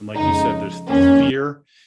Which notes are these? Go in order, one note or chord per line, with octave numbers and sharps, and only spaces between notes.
F2 C#3 G#3 D#4
F2 D#3 A#3 C#4